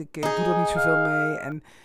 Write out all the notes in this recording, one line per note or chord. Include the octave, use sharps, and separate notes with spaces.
D#4 G#4
F5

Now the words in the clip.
Ik, ik doe er niet zoveel mee. En